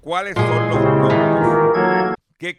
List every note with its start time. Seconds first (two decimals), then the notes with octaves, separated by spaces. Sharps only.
0.36 A#2 G#3 G#4 C6
0.74 C#3 C4 E4 G4
1.10 D#3 E3
1.40 A#3 D#4 F4
1.74 F#3 A#3 A4 G#6